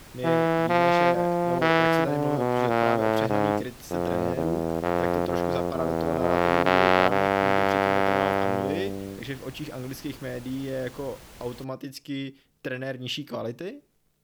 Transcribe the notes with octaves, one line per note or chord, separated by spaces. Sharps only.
E3
F3
F3
E3
D3
B2
A#2
A2
G#2
F2
E2
F2
F2
E2
F2
F#2
G2